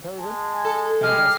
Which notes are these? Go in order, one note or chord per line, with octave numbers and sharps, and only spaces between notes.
G#3 G#5 A5
A4
G3 G#3 F6